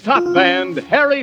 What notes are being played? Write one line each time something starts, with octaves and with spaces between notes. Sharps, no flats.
F4
F4
C#4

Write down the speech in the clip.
top band, Harry